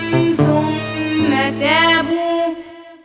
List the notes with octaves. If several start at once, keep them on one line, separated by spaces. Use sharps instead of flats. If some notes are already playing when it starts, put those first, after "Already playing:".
Already playing: A2 A3 E4 G4
C3
A2 D3 A3 E4 G4
A2 A3 E4 G4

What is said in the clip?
ثم تابوا